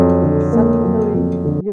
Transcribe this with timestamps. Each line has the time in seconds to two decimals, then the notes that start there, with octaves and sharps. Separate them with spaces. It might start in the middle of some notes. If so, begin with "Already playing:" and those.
Already playing: F2 F#3
0.22 D3
0.53 A#3
0.83 F#3
1.15 F2
1.45 D3